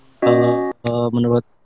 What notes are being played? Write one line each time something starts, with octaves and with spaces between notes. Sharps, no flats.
C#4 F#4 D#5